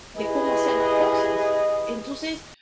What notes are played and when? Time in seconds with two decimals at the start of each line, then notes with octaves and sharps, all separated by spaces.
0.17 E4 G4 G#4 B4 D#5